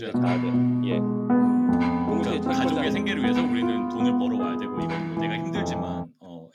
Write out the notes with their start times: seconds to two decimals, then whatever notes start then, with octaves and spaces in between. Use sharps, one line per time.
0.14 B2
0.54 B2
0.91 G#3
1.30 B3
1.68 F2
2.08 G#3
2.46 C4
2.85 G#3
3.24 B3
3.62 F4
4.00 B3
4.39 G#4
4.77 E3
5.17 E3
5.55 F2